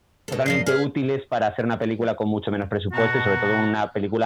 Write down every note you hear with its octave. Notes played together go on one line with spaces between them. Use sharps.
B2 A4
F#2 F3 D#5 C7
G#4 B4 F6
B2 F#4 A5 A#5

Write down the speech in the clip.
totalmente útiles para hacer una película con mucho menos presupuesto y sobre todo una película